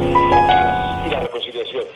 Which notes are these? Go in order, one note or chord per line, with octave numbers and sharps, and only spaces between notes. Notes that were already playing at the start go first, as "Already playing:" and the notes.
Already playing: F2 C#3 F3 B3 F4
B5
G#5
F#5